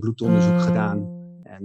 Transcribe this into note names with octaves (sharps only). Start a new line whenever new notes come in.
F3